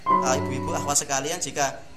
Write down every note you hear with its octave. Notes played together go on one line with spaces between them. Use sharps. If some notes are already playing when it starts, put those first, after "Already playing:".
C6
F#3 B5
G2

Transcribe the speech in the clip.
uh, ibu-ibu akhwat sekalian jika